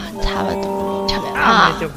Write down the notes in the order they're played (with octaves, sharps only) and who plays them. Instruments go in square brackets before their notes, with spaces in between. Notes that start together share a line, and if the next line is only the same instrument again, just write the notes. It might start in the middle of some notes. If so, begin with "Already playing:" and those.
[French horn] G3 [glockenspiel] A5
[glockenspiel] A#5
A5
A#5
C#6
A#5
D6
[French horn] G3 [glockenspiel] C#6
[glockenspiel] D6
E6
D6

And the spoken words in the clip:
差不多。啊，